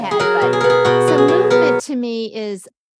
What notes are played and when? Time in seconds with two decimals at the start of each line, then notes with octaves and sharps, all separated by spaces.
0.11 G#4
0.20 F#3 A#4
0.41 B2
0.53 G#4
0.61 B3 A#4
0.70 G#4
0.85 B2 F#4
1.08 F#3
1.18 G#4
1.28 B2
1.50 B3 A#4